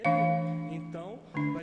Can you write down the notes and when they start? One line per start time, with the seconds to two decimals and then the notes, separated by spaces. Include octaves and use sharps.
0.05 E3 A3 D4 F5
1.34 D3 A3 D4